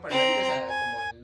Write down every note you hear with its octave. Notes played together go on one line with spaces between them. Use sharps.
C4 A#5
G#5